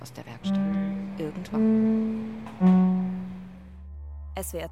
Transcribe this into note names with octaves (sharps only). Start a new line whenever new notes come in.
G3
A3
F#3